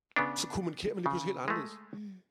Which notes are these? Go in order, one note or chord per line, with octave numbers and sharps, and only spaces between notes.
C#3 B3 D4
C#3
G#3 A3